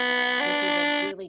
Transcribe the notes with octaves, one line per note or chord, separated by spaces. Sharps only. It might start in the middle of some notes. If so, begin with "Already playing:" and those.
Already playing: B3
D4